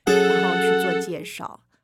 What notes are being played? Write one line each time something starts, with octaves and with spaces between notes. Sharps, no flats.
F#3 C#4 G#4 A4 F#5